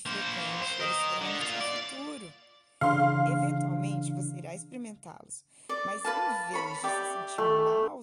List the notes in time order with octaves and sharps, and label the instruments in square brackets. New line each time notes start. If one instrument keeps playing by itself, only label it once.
[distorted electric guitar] A#3 C5
C5
A#4 D#5
D3
A#3 F4
D5
[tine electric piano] C#3 E3 D4 [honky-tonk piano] F5 C6
[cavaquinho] D5
B4 F5 A5
C#5 B5
G4 D5 E5
[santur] A3